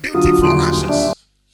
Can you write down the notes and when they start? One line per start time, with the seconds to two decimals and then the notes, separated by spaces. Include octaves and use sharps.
0.14 D3 F#3 F4 D#6
0.42 D#1 E2 D3 C6 D7
0.89 D4 E5